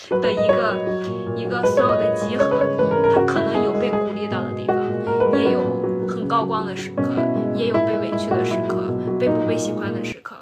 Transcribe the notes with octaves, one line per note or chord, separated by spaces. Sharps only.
F#3 B4
B4
F#3
D#5
F#3 C#5
F#3
F#3
A#2
A#2
F#3
G#3 B4
C#5
A#2
D#5
A#2 D#5
G#3
C#3 C#5
B4
C#3 C#5
E3 B4
A#4
C#3
A#4
C#3 F#4
G#3 E4
G#3 G#4
G#3
G#3 G#4
G#3
B2
B2
G#3 F#4
A#2
A#2 A#4
B4
G#3
C#4
F#3 B3
A#2
F#3
F#3
C#3
F#3
F#3
F#3
B2 C#4
B2 E4
G#3
G#3
A#2 E4
G#3
G#3 E4
A#2 F#4
F#3 E4
F#3
B2
F#3
A#2 D#4
A#2
G#3
A#2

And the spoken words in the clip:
的一个一个所有的集合，嗯，他可能有被鼓励到的地方，也有很高光的时刻，也有被委屈的时刻，被不被喜欢的时刻。